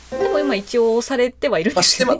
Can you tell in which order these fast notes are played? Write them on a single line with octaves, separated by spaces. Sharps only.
C4 C5 G4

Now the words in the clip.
でも今一応されてはいるんですよね。